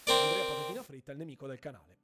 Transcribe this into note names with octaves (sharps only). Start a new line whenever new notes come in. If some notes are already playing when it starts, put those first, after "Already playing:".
C4 A#4 D5